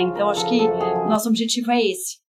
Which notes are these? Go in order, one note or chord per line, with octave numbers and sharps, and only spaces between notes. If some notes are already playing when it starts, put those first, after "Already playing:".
Already playing: C#3 F4
F3
A#4
F3 A4
A4
F#2
G#4
F3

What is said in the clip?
Então, acho que nosso objetivo é esse.